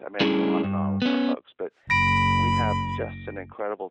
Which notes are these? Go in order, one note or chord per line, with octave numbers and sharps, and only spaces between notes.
G3 A3 C#4 D4 E4 G#4
G2
B3 C#4
F#1 B5 A#6 D7